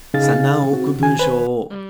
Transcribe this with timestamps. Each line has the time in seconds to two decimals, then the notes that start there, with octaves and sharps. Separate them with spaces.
0.14 C#3 D#4 G#4 F5 A6
0.73 C4 F#4
0.99 D#3 G#5
1.19 B4 C5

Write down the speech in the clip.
さ、何億文章を